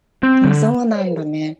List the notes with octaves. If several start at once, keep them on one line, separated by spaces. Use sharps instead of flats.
C4
D3